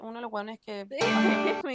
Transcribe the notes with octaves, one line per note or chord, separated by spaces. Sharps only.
G3 A3 D4 A5